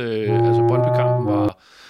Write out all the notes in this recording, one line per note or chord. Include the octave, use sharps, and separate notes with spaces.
A#2
B2
G#2